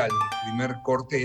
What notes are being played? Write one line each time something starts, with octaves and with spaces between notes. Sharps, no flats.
D6
A5
G5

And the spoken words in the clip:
al primer corte